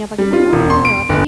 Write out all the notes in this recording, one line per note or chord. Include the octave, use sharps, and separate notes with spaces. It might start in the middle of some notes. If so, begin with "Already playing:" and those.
G3
F4
E1
C6
D7
G1